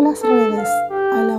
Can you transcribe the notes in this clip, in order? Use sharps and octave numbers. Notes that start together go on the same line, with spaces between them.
A4
F5
G4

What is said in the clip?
las redes a la